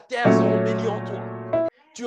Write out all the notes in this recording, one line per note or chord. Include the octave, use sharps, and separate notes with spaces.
A#2 F#3 A3 C#4
E4